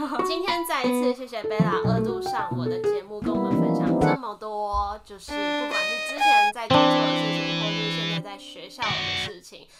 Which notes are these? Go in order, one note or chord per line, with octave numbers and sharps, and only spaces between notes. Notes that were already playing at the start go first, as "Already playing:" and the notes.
F#4
B5
B3
A4
F3
A4
B1
A3
F#4
G5
A5
B2
A4
G#4
A#3 B3 E4
G3
E3 F3 A#3 B3 C#4 D#4
B3 C4 D#4 E4 G4
D#3 D4 G#4 A4 C5 F#5
D4
D#5
G#5
E3 C4 D4
F#4 D5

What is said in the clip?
今天再一次谢谢贝拉二度上我的节目，跟我们分享这么多，就是不管是之前在工作的事情，或是现在在学校的事情。